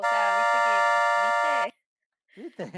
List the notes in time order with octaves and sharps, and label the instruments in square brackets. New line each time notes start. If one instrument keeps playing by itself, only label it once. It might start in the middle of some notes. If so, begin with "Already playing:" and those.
[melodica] D5 F5 A#5